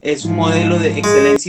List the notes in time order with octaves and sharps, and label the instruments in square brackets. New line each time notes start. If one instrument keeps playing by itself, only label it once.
[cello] G#2 F3
[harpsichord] G#3